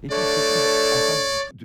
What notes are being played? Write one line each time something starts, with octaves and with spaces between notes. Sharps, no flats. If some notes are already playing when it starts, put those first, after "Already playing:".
A3 D4 C#5 D5